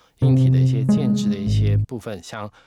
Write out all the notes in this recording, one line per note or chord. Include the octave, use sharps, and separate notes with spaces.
C3
G#3
G#1